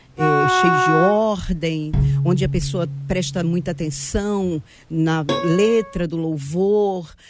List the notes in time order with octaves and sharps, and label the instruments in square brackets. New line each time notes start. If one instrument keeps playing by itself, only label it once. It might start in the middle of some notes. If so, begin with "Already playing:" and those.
[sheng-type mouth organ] F#4
[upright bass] C#3 C#4
[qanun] C#5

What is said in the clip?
é, cheio de ordem, onde a pessoa presta muita atenção na letra do louvor,